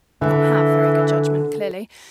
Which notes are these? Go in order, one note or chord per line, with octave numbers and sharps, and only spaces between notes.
D3 E3